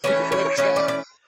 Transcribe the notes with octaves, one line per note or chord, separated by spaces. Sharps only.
E3 A3 C#4 C#5
C#5
E3 A3 C#4 C#5
D5
D5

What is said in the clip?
But, uh,